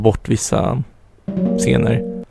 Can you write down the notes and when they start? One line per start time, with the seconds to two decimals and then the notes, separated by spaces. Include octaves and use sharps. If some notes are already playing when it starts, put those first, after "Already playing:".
1.28 G3
1.37 F#3
1.45 A#3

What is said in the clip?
bort vissa scener.